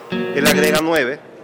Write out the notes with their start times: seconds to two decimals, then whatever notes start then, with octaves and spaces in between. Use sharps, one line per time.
0.12 F#3 A#3
0.41 A#3
0.54 F#3